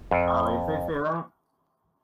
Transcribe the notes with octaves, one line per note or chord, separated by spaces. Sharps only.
F2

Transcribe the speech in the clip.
a veces se dan